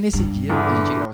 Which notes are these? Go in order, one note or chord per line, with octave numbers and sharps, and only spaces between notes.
G2
E2 D3